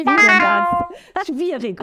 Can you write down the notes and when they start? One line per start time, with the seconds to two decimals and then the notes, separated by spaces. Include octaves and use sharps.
0.07 G4
0.18 G#4
0.29 F#4
0.40 F4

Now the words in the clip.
Sie denn das? Schwierig,